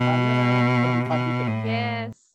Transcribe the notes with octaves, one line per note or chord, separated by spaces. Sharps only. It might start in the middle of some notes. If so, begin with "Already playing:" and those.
Already playing: B2
B2
A2